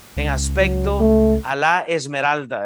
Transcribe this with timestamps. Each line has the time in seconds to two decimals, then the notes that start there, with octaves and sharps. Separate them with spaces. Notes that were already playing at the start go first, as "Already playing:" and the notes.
0.17 C#2
0.59 F#3
1.00 A3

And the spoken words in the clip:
en aspecto a la esmeralda.